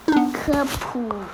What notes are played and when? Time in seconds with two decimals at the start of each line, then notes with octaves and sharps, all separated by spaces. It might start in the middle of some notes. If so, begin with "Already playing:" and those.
0.08 D#4
0.12 D4
0.16 B3